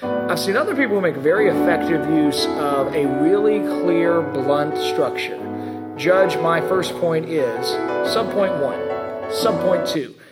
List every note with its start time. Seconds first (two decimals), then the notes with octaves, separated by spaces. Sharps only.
0.02 A2 F#3 B3 B4 D5
0.69 E4 G#4
1.28 B4
1.37 E2 D3 A3 C#4 F#4 A4
1.53 D4 F#4
1.69 D4 F#4
1.86 D4 F#4
2.04 D4 F#4
2.25 A4
2.37 E4 G#4
2.70 D2 C#3 G#3 E4 G#4
3.04 D4 F#4
3.37 D4
3.54 D4
3.71 A4 C#5
3.87 A4 C#5
4.04 G#2 G#3 C#4 G#4 B4
4.38 F#4 A4
4.71 F#4 A4
5.38 G#2 G#3 B3
5.96 A4
6.05 E4 G#4
6.17 B4
6.21 F#4 A4
6.38 G#4 B4
6.55 A4 C#5
6.72 C#2 B2 G#3 C#4
7.38 G#4 B4
7.55 F#4 A4
7.72 E4 G#4
7.88 B4 D5
8.05 F#2 E3 B3 C#5 E5
8.29 C#5
8.38 B4 D5
8.72 A4 C#5
8.90 C#5 E5
9.22 A4 C#5
9.40 F#2 E3 B3 D5
9.49 C#5
9.59 B4 D5
9.73 C#5 E5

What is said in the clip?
I've seen other people who make very effective use of a really clear, blunt structure. Judge, my first point is subpoint one, subpoint two.